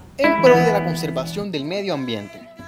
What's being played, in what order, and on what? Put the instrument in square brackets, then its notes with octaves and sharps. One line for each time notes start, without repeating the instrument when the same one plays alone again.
[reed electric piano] G#3 [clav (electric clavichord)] E4
[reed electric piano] E3
[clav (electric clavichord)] B3
[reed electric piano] E3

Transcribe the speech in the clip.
en pro de la conservación del medio ambiente.